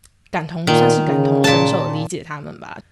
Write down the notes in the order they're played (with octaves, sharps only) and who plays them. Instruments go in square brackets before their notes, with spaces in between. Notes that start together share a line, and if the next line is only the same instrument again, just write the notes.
[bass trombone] A#2 [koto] D#3
[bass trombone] C#3
[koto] A#2 A5